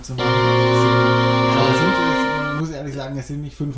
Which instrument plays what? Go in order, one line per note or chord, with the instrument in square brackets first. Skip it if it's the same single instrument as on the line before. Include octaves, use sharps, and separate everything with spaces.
[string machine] A#2 [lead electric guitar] C4 [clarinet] F#4 [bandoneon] A#4 D5